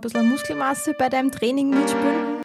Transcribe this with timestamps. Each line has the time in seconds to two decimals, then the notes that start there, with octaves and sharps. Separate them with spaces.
0.15 D5
1.72 G3 A#3 C#4 D4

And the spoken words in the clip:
bisschen Muskelmasse bei deinem Training mitspielen,